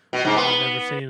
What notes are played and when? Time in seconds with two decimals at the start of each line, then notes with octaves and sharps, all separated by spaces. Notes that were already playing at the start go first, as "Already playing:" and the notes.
0.13 B2
0.25 G#2
0.36 B3